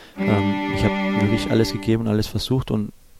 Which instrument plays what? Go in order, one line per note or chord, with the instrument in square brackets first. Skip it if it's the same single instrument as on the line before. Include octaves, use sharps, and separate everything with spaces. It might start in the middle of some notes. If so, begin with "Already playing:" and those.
[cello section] G3 D4